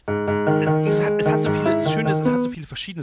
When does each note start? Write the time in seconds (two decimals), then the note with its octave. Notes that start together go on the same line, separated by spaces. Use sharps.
0.08 G#2
0.28 G#2
0.47 D#3
0.67 D#3
0.86 G#3
1.06 G#3
1.26 D#3
1.46 G#2
1.65 E4
1.85 D#3
2.05 D#3
2.25 B3